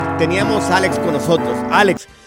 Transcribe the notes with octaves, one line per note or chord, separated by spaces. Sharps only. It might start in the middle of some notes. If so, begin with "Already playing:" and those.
Already playing: F#2 C#3 E3
F#2 C#3 E3
B2 A3 D4
B2 A3 D4